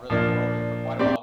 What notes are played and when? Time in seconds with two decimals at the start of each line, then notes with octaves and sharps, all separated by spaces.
0.10 A#2 F3 A#3 D4
0.99 C4 G4 D5